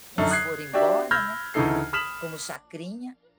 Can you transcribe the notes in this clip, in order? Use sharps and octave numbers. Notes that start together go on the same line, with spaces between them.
F#2 D3 D#4 A4
D#6 F#6 G#6 C7
D4 F#4 G4 D5 E5
B5 E6 F6 G6 G#6 A#6
D2 C#3 E3 D#4 A4 C7
B5 D#6 F6 B6 E7 F#7